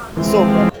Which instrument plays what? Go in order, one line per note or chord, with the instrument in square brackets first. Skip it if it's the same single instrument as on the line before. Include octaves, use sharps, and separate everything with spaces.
[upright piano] E3 [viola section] F3 G#3 C4